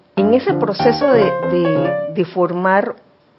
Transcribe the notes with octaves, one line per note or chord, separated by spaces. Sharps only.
G2
D3 F3
D#2 G5
C#5
C#3 F3
C5
F2 C5
C#5
C#3 F3
D5